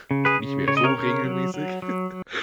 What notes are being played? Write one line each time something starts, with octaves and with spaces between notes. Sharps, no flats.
C#3
G#4 B4
C#3
C#3 C#5
D#5
A#4 C#5
C#3
F#3
F#3
F#3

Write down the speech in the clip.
nicht mehr so regelmäßig.